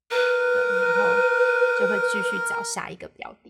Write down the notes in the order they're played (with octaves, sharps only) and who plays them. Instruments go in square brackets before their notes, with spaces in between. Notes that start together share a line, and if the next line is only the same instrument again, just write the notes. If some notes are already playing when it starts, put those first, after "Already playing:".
[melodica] A#4 [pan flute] B4